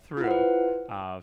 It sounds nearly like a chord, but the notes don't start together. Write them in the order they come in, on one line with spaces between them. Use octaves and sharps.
F4 E4 F#5 C5 B4